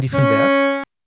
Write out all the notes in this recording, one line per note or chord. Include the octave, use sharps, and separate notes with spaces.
C#4